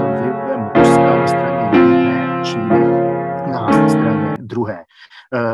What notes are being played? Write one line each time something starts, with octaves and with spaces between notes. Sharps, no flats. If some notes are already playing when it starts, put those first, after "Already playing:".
Already playing: C#3 F#3 A3 C#4 F#4
C#3 F3 A#3 C#4
F3 C4 F4
C#3 F3 A#3 C#4 F4
D#3 A3 C#4